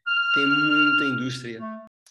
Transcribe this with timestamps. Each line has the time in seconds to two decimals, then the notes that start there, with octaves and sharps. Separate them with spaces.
0.07 F6
1.58 A3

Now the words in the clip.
tem muita indústria.